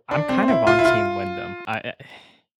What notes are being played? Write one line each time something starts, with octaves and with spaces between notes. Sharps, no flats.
D4
C4
E4
F4
E4
F4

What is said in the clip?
I'm kind of on Team Wyndham. I